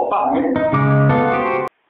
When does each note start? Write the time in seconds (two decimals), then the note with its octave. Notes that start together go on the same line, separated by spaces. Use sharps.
0.56 D#4
0.72 C#3 G#3 D6
1.09 B3 F4 A4
1.31 F#4 G4 C5